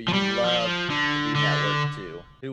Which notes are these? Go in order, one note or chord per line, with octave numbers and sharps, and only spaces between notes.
F3
G3
F3
D3
D3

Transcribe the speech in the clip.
you love to be networked to who